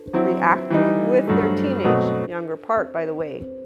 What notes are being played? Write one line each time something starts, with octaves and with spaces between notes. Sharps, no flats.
F#3 C4 E4
E3 G3 D#4
G2 F#3 A3
B2 F#3 A3 C4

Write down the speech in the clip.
reacting with their teenage younger part, by the way,